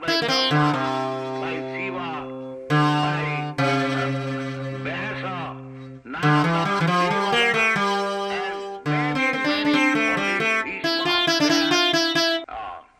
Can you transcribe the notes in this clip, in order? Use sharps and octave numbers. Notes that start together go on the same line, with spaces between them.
E4
A#3
C4
D3
C3
D3
C3
D3
E3
G3
E3
F3
G3
A#3
A3
G3
D3
C4
C4
D4
D4
C4
A3
G3
A3
E4
F4
E4
D4
E4
F4
E4
E4